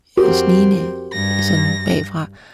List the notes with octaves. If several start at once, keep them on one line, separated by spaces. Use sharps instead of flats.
F2 C4 F#4 G4 A#4
G2 A#6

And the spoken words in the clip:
snigende sådan bagfra,